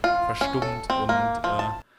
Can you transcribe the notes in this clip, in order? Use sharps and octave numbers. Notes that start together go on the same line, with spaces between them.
F4
C#4
A4
C4
A#3
F3
A5